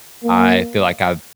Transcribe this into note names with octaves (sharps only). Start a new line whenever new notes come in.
A#3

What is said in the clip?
I feel like I've